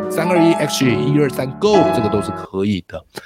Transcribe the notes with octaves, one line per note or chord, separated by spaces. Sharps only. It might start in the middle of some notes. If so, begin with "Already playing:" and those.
Already playing: G#2 F#3 D5
A5
E5 G#5
D2 D3 F#3
F#2 E3 E5 G#5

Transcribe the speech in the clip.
三二一，Action！一二三，Go！这个都是可以的。